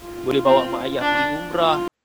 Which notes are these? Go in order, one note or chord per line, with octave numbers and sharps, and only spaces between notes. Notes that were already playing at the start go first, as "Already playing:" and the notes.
Already playing: F4
C4
D4
F4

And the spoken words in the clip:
boleh bawa mak ayah pergi umrah.